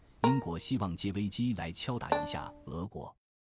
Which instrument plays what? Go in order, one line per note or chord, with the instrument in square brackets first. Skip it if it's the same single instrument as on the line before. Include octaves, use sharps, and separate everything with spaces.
[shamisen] A#4
D4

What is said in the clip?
英国希望借危机来敲打一下俄国，